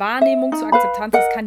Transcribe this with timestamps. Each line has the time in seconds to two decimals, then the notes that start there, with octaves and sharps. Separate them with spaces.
0.21 E5
0.52 D#4
0.72 B4 F5 B5
1.13 A#4 D#5 F#5